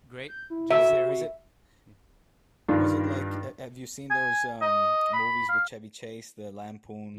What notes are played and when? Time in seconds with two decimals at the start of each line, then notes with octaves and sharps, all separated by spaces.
0.28 G6
0.50 E4
0.71 F#4 E5
2.69 G2 D#3 D4 F4
4.11 G#5
4.62 D#5
5.13 B5
5.49 F5